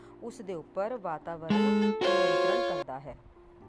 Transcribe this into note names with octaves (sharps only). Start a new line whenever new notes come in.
G#3 A4
F4 F#4 C5 C#5